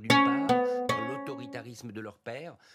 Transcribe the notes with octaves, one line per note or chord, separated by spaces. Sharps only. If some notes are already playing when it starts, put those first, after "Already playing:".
C#4
B3
C#4